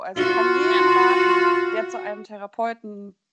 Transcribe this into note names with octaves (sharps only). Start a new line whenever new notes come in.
F4 F#4